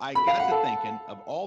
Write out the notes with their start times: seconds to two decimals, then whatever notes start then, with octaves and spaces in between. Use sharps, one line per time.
0.15 B5
0.27 F5
0.39 F#5
0.51 A4